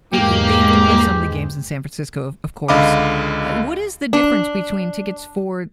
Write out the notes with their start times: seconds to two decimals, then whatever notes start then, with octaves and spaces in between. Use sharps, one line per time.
0.14 E2 G#2 G#3 A#3 G4
2.68 C#2 D3 D#5 F5 B5 D6
4.13 D4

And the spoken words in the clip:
they have to play some of the games in San Francisco, of, of course. Uh, What is the difference between tickets for